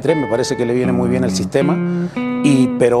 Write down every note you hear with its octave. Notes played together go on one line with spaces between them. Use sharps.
A4
F#2
F3
B3